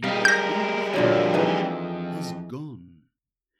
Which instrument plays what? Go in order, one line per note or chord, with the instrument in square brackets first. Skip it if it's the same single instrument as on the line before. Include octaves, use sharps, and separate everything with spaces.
[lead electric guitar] G3 G#3 [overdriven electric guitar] D#4 [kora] F5
[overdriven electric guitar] A#4 [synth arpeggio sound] G6 A#6
[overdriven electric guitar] F2 [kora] A#2 D3 F#3
[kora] E3 D#4 G#4